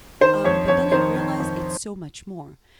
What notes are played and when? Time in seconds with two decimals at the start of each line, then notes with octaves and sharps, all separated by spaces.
0.21 D#3 C5
0.45 F2 C#5
0.68 F2 C#5
0.92 D#3 C5
1.16 D#3
1.40 F2